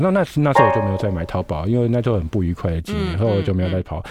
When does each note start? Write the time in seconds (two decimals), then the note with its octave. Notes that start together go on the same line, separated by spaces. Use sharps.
0.55 C#5 D5 G5 G#5 A#5 C6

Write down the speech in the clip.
那那那时候我就没有再买淘宝，因为那时候很不愉快的经历，后来我就没有再跑。